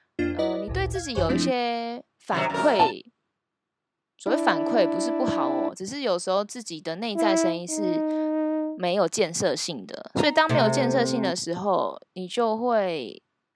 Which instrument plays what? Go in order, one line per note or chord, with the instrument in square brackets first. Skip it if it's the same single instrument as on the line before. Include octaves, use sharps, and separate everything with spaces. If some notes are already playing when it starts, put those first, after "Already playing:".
[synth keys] F2 A#3 D4 F4
E4 B4 D5 D#5
A1 D2 A#2
F5 G#6
G#1 F#2 E3 C5 G#5 C#6
F3 A3 C4 D4 E4
[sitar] F#2 C3 F#3
F#2 A#4
[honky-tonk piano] A5
[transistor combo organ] D4 E4
[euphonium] E4
D#4
[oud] D#4
C3 A3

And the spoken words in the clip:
呃，你对自己有一些反馈，所谓反馈不是不好哦，只是有时候自己的内在声音是没有建设性的。所以当没有建设性的时候，你就会